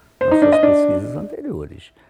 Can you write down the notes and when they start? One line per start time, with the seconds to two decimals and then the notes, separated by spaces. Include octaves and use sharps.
0.21 C5
0.31 D#4
0.42 D4
0.52 D#5
0.63 D4